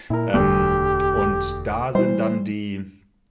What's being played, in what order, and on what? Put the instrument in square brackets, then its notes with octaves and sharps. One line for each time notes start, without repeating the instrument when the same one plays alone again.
[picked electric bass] A#2 [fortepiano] E4 A#4
[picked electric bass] E1 [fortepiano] D2 [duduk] G4
[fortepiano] E3 C5 [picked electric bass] G3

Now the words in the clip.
Ähm, und da sind dann die,